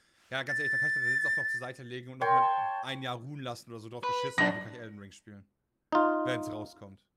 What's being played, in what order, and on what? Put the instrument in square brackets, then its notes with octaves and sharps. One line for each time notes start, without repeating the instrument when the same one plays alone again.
[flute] A6
[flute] A#4 [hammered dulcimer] C#5 G5 C6
[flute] A5
[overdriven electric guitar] B4
[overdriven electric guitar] F#2 [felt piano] D4 A#6
[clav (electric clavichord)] D#4 F4